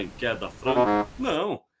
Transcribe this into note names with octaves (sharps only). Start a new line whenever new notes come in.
C3
B2
G#2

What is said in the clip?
em queda franca. Não,